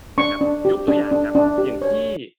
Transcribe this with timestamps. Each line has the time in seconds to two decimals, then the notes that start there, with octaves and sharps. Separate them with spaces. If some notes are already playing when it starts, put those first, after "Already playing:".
0.18 D4 C#6
0.41 D4
0.65 G4
0.88 D4
1.12 D4
1.35 D4
1.58 G4
1.82 C#5